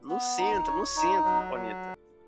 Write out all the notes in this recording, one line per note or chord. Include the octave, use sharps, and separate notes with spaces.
B3
D#4
C#5
D#4
F#3
F#3